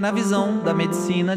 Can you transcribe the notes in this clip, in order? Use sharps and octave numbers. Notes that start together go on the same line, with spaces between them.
G3
A3
G3
F3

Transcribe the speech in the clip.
na visão da medicina,